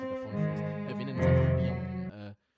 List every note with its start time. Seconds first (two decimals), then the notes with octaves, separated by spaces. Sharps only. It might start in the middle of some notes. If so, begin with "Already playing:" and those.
Already playing: C4
0.31 G#2 D#3 G#3
1.13 F2 C3 D#3 F3
1.56 F#3